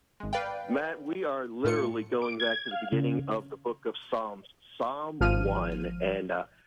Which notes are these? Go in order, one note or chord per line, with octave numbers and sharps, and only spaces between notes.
G#1 G#3
B4 D5 F5 G5
A2 A3 F4 C#7
D6
G#6
F5
C#3
G#1 F3 F6 D#7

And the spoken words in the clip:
Matt, we are literally going back to the beginning of the book of Psalms, Psalm 1. And uh,